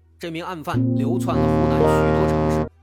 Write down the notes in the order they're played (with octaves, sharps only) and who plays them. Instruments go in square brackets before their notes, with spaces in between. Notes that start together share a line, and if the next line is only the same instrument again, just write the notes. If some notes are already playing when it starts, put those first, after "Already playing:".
[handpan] A#2 C4
[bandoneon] D#2
[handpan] A#4 D#5